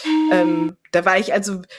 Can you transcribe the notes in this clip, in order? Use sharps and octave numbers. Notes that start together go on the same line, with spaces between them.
D#4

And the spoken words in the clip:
Ähm, da war ich also